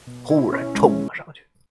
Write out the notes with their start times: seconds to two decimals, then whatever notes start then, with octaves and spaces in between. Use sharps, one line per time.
0.07 B2
0.30 E4
0.52 C#4
0.75 G#3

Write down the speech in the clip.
忽然冲了上去，